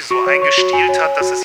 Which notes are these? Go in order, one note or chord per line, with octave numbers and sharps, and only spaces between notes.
F#4 C#6
C#5
C#5 C#6
F#4
F#4 G#5
C#5
C#5
F#4